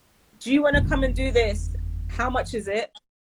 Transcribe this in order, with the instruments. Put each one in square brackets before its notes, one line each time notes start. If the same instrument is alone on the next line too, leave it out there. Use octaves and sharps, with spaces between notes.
[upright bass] F#1 E2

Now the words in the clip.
Do you want to come and do this? How much is it?